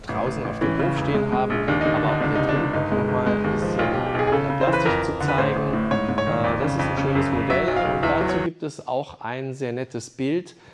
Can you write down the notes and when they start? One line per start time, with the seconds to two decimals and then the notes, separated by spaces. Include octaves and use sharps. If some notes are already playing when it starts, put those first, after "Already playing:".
0.09 A1
0.26 A1
0.44 A1
0.61 E3 C#4
0.79 C#3
0.97 E1
1.14 G#3
1.32 G#3
1.50 A#1
1.68 D#2 D4
1.81 D#2 D#4
1.95 D4
2.03 D3
2.08 D#4
2.21 C#2 D4
2.35 C3 D#4
2.49 D4
2.56 C#2
2.73 G1 D#4
2.92 G#3
3.08 G1
3.26 G#3
3.44 D#2
3.62 F3
3.79 B1 F4
3.93 G4
3.97 B2
4.06 G4
4.15 B1 G#4
4.27 G#4
4.32 C#3 A4
4.50 C#3
4.61 C5
4.67 E3
4.73 B4
4.85 F2 A#4
5.03 F2
5.20 D3
5.28 B4
5.38 A1 C5
5.56 A1
5.73 A2
5.91 G#2 C#5
6.09 G#2
6.18 C#5
6.26 D#3
6.44 F2 D5
6.62 C#3
6.79 F2
6.97 C#3
7.15 F#2
7.32 C#3
7.50 F#3 E5
7.68 B1
7.76 F5
7.85 B1
8.03 E2 E5
8.21 F#3
8.29 C#5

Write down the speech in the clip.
draußen auf dem Hof stehen haben, aber auch hier drin nochmal ein bisschen äh, plastisch zu zeigen. Äh, das ist ein schönes Modell und dazu gibt es auch ein sehr nettes Bild,